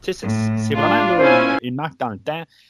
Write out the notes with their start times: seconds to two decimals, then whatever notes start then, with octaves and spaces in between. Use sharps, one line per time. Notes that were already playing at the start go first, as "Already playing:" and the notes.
0.23 A2
0.75 D4 F4
1.19 C#4 E4 C5 G#5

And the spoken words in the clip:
c'est vraiment là, une, marque dans le temps.